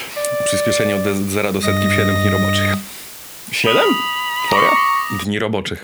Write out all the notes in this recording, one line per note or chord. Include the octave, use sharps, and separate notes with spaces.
D5
G2 D#5 A#6
B5 D#6 F7
C#6 D6 A#6